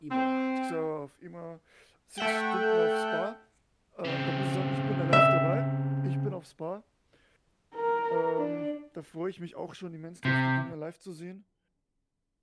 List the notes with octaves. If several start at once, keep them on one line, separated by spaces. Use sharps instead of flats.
C4
A3 E5 F#5 G5
C#3 C4
E5
A#4
D4
C3